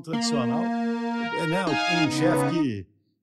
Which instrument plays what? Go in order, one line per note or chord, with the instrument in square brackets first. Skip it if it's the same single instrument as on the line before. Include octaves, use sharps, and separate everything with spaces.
[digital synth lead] A#3
[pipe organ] A#4
[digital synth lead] D#4 [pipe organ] F5 G#5
[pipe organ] C#3 B3